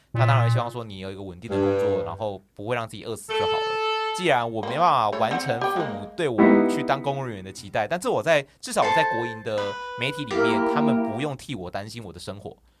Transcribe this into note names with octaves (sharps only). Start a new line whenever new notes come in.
A#2
G2
A4
A#3 C4
A3 C#5
C4 F#5
G4 G5
G#3 A#3
B3 D#4 E4 G4
A4 C5 A5
B4
A#3 E4 G4 A#4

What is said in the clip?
他当然会希望说你有一个稳定的工作，然后不会让自己饿死就好了。既然我没办法完成父母对我去当公务人员的期待，但这我在至少我在国营的媒体里面，他们不用替我担心我的生活，